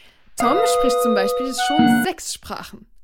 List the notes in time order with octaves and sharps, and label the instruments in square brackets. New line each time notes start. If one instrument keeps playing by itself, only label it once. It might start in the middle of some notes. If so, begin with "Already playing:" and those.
[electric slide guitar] B4 F5 [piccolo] D#6
[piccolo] F#5
[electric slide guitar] A#3 D4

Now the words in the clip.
Tom spricht zum Beispiel schon sechs Sprachen.